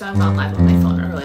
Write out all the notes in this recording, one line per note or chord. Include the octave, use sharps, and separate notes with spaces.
G2
F2